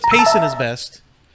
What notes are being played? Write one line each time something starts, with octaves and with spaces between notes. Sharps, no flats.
A#5
E6
A5
E5